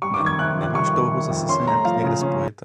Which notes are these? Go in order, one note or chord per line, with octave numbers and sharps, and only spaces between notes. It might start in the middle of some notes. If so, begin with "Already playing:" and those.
G3 C#6
D6
D#3
G#6
C3 F#6
F2
F#6
G3 C#6
D#3
C3
F2
C#4 C6
A3 A#5
F3 F5
C#3
C#4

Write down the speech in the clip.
Ne, nemáš touhu zase se nějak někde spojit?